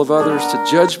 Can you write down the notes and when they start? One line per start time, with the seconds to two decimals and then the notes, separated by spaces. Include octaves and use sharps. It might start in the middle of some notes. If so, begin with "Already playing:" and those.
Already playing: A#3
0.15 G#4
0.20 D4
0.30 B3
0.35 A#4